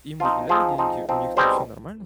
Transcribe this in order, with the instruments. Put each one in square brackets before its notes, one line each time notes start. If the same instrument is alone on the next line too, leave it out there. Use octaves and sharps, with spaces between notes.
[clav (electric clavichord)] F3 C4 D#4 F4
F3 C4 D#4 F4 G#4
F3 C4 D#4
F3 C4 D#4
B2 G3 C4 D#4 G#4 C5